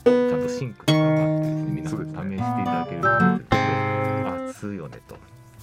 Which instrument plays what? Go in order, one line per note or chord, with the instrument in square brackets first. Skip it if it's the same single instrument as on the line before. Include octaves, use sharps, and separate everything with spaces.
[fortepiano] B3
[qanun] D#3 C#6
[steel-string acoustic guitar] A#2 [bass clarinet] B3
[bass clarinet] B3 [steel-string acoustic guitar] D5
[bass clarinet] C#3
[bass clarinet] A#2 [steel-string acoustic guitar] G4 [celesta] E6 G6
[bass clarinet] D3 [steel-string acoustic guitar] F#3 A#3
[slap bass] G#2 C3 [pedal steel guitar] C4